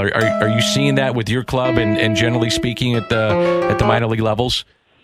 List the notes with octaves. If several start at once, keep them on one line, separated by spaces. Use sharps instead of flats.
G#3 E5
E4
E5
F5
F3
C#5
G4
G#3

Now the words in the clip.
Are are, are you seeing that with your club, and, and generally speaking at the at the minor league levels?